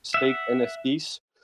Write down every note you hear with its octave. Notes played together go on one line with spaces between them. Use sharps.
E5 F#5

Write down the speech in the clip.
staked NFTs.